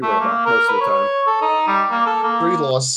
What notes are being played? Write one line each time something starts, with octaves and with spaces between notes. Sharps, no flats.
A3
A#3
A#4
B4
C#5
A4
D#4
G3
A#3
A4
A#3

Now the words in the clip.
robot most of the time. Three lost